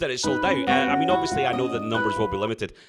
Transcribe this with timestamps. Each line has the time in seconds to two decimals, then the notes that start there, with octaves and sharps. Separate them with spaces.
0.23 D#4 B4
0.46 C#4
0.67 C4 F#4
0.87 C#4
1.09 E4 F#4
1.31 F4
1.52 C#4 D#5
1.74 D4
1.95 E4 B4
2.16 F4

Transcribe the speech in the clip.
that it's sold out. Uh, I mean, obviously, I know that the numbers will be limited,